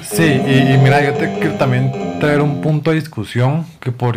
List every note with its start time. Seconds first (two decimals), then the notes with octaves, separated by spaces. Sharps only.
0.11 G#2
0.23 F2
0.30 G2
0.44 B2
0.59 F3
0.72 D3
0.87 D3
1.15 G2
1.35 G#2
1.44 G2
1.94 G2
2.01 F2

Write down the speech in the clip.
Sí, y, y mira, yo te quiero también traer un punto de discusión que, por